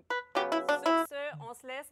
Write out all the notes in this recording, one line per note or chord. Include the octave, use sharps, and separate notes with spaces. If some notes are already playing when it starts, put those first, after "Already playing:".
B4
C#3 F#3 B3 G4
E4
D4
E4